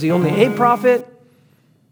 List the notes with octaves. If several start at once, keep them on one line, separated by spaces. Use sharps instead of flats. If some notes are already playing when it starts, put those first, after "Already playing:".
F3
D3
G#3